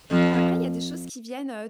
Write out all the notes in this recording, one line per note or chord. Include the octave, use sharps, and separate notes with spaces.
F2 F3